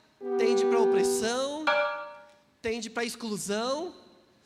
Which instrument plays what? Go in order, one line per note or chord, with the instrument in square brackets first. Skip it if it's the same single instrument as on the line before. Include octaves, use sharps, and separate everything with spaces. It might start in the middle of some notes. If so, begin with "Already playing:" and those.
[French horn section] B3 G4
[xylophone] D5 G#5 A#5 D6 F6 F#6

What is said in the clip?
tende para a opressão, tende para a exclusão,